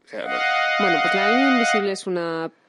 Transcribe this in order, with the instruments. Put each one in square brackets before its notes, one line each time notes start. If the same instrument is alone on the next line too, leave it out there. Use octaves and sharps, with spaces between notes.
[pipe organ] D#5 F5 F#5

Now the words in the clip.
Claro. Bueno, pues La línea invisible es una